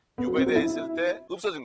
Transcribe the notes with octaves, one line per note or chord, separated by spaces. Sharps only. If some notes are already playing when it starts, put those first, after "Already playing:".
B3
F#3
C4
F#3
E4